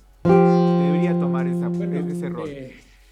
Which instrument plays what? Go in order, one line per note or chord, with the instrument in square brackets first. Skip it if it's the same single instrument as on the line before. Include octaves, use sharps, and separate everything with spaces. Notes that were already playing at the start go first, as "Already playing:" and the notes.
[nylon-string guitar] F3 G4